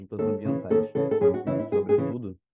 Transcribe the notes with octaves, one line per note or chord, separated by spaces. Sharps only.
D#2 A4
C#3 E3
D#2 A4
C#3 E3 A4
A4
F#2 G#4
F#4
C#3 E3 E4
E4
F#2 G#4
G#4
C#3 E3